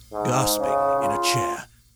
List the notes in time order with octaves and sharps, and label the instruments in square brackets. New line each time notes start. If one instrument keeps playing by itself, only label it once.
[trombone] G#2
C#3
F4